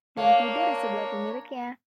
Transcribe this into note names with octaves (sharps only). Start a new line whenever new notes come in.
A#3 D4 C#5